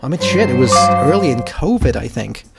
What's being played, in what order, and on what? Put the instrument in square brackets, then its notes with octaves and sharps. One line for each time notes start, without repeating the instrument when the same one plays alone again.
[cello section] G2 F#3 C5
[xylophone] F5 D6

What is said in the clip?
I mean, shit. It was early in COVID, I think.